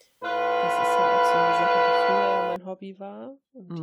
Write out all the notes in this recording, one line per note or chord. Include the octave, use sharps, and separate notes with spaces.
A2 F4 B4